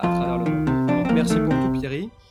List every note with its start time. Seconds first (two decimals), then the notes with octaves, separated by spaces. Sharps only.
0.03 F2 F4
0.25 F2
0.46 D#3
0.67 C3
0.88 F2 D4
1.05 C4
1.09 F2 A#3
1.30 D#3 A3
1.51 C3 C4